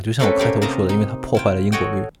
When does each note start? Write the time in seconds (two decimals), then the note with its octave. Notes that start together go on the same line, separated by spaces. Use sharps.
0.19 A3 A#3 C4 C#4 A4 B4
0.39 A3 A#3 G4
0.62 C3 A#4 D#5 A5 A#5
0.89 D#4
1.35 E4 F4 G5
1.72 F#4 A4 C#5 D#5 G5